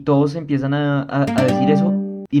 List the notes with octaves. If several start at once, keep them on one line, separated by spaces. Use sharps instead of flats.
A#3
D4
G3